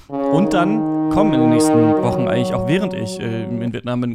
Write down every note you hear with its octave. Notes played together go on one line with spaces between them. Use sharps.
C#3
D#3
F#3
F#3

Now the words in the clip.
Und dann kommen in den nächsten Wochen eigentlich auch während ich äh, in Vietnam bin